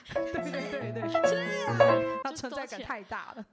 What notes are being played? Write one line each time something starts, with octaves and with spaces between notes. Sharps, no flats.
E4 C#5
F3 E5
G#3
A#2
E4
E5
F3 C#5
G#3
A#2
C#5
E4 C5